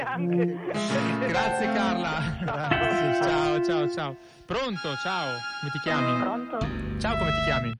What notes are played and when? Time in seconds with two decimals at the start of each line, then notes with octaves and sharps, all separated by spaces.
0.14 F3
0.74 G#3 E5
0.89 A#2 C#3 A3
1.34 C5 F#5 G5 A5
1.64 A3 C4 F5
2.07 F6
2.71 F4 E5 F#5 G5
4.74 G#5 F6
5.87 E3 B3 C5 D#5
6.61 G1 D2 G2
7.11 E5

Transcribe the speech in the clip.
Neanche. Grazie Carla. Ciao. Grazie, ciao. ciao, ciao, ciao. Pronto, ciao. Come ti chiami? Pronto? Ciao, come ti chiami?